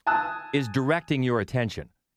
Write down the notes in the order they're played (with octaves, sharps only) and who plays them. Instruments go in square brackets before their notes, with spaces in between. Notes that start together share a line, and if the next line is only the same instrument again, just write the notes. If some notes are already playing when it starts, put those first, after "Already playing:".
[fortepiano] G#5 A5 D#6 E6 F#6